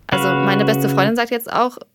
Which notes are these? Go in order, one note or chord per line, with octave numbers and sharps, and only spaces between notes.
C#3 F#4 B4 F5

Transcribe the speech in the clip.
Also meine beste Freundin sagt jetzt auch,